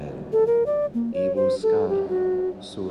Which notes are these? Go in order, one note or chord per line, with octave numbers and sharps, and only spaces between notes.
A4
A#4
D5
A#3
C#5
C5
A4
G4
F#4